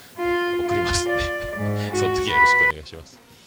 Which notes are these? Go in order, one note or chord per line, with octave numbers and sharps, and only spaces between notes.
F4
F4
D5
G#2
F#4
B4